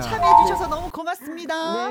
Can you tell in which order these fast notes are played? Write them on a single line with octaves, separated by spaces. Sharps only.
F5 C6 A5 A#5